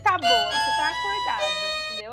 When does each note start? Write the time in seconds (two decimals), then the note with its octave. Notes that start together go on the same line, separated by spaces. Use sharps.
0.22 F5 F#6
0.51 A5 G#6
0.91 B5
1.40 D#5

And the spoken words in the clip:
tá boa, você tá acordado, entendeu?